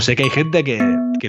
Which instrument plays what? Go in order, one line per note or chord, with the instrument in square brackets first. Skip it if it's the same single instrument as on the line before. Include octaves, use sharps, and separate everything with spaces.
[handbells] C#6
B3